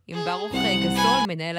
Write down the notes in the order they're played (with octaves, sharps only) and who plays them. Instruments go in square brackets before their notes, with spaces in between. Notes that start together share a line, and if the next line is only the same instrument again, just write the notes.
[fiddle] G#4
[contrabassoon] C2 [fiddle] F#5
[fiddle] B4 G#5